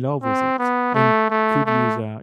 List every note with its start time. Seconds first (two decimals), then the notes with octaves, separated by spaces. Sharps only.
0.23 C4
0.59 B3
0.94 A3
1.30 A3
1.66 A3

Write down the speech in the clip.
love with it and could use a